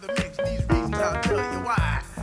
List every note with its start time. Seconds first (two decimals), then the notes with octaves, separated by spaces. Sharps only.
0.09 C#5
0.39 C#5
0.70 A#2 E4
0.93 G#3
1.00 D#5
1.15 A#3
1.31 G#4
1.38 B3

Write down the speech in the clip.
the mix, and these reasons I'll tell you why.